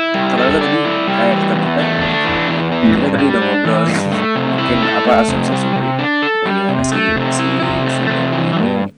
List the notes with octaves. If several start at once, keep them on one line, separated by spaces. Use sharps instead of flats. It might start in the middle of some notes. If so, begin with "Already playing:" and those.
Already playing: E4
G3
A4
D5
E4
G3
E3
E2
A3
D4
E3
E2
E3
G2
G3
D4
E3
G2
A3
C3
E4
A4
A3
C3
G3
C3
D4
A4
G3
C3
A3
C3
E4
C3
A3
C3
E3
G2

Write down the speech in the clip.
kata lu kan tadi eh kata kita kata kita kita tadi udah ngobrolin mungkin apa asumsi-asumsi bagaimana si si Vindom ini